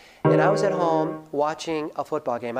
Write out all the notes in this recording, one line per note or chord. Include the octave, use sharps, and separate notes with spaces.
D#3 G4 B4 C#5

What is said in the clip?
And I was at home watching a football game.